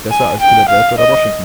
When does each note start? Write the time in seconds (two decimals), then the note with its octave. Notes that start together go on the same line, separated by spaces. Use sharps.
0.10 G#5
0.40 G5
0.69 F5
0.99 D#5